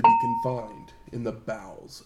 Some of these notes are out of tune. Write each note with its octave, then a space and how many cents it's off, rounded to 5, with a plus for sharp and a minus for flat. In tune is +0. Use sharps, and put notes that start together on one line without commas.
A#5 -20